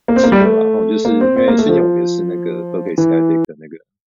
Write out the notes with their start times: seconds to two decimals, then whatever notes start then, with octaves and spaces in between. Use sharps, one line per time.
0.08 A#3
0.16 C4
0.23 A#3
0.32 G3
0.40 A3
1.05 A#3
1.21 C4
1.36 C4
1.48 A#3
1.58 A3
1.69 F3
2.98 E3